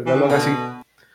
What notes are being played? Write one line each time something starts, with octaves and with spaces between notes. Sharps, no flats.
E3
D3
C#3
B2 D3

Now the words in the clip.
verdad lo haga así.